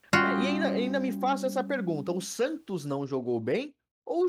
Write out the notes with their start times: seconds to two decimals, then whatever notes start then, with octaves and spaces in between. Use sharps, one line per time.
0.13 G3 C#4 F4 F#4 G5